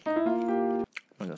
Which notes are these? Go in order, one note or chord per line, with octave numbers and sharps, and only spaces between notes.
D#4
E4
A#3 F4
A#3 G4